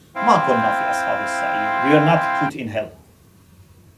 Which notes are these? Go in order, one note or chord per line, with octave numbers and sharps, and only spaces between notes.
C4 E4 C5 F5 G5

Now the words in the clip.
ما كنا في أصحاب السعير. We were not put in hell.